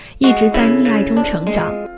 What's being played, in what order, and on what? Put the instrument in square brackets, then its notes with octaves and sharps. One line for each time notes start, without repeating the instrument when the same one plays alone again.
[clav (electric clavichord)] G#3 F#4
C#3 E4
C#3
D4
G#3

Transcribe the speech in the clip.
一直在溺爱中成长，